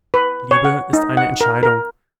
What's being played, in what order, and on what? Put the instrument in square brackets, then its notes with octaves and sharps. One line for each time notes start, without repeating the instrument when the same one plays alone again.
[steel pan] B4
C#5
F#5
D#4
F#5
A#4
A#4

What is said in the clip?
Liebe ist eine Entscheidung.